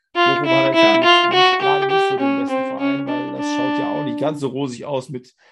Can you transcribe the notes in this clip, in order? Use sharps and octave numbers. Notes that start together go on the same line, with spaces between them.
F4
E4
E4
F4
F#4
G4
G4
C#4
C4
C#4
D4
D4